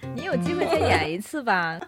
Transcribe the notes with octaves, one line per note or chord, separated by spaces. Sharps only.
C3
D5
F3
D4
E5
F#2
D4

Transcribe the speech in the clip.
你有机会再演一次吧？